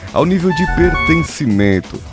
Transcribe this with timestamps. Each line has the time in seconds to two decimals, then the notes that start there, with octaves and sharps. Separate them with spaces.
0.50 A5
0.68 F1 F#5
0.81 D#2
0.94 C#6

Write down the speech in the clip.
ao nível de pertencimento.